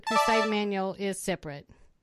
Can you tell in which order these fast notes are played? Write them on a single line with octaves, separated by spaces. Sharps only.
A5 E5 D5